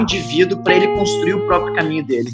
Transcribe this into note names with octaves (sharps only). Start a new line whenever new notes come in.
G#4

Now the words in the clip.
indivíduo para ele construir o próprio caminho dele.